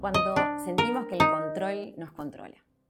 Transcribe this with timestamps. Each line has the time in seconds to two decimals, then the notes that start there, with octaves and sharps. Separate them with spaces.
0.14 D#5
0.36 D4
0.78 A#4
1.20 D#4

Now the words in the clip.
cuando sentimos que el control nos controla.